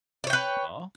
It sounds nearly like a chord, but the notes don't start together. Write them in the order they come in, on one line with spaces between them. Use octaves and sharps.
D5 C#5 G5 B4